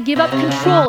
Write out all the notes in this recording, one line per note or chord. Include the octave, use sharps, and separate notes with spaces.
B2
C3
C#3
D3